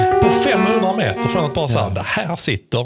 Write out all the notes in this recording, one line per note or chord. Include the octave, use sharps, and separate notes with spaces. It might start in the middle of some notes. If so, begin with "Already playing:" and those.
Already playing: F#4
G4
A#3
F#4
A3
A#3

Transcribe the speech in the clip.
På 500 meter från att bara så här, det här sitter.